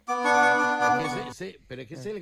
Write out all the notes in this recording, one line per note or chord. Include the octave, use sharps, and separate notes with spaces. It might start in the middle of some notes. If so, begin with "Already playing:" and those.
B3 D6
D4 C#6
D6
B3 C#6
D4 D6
B3
D6
B3
C#6
B3